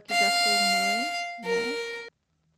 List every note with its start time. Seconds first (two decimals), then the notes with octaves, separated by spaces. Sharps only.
0.11 F5
1.45 A#4